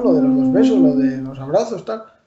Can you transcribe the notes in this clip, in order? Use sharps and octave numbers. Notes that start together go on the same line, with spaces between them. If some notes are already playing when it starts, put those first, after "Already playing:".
C4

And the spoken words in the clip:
Lo de los dos besos, lo de los abrazos, tal.